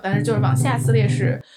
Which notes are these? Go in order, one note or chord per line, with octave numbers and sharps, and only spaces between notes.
B2 D3
A2 C3
B2 D3
A2 C3
B2 D3
B2